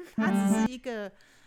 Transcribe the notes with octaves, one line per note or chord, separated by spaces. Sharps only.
A3
G3
A3